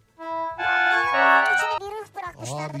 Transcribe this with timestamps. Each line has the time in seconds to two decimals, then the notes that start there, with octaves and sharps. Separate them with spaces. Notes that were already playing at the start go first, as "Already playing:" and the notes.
0.19 E4
0.58 F4 F#5 G#5 A5
0.93 G#5 C#6
1.13 C#4 C#5 D5 E5 F#5 A#5
1.42 F#5 G5 F#6
1.59 D#5 A#5 E6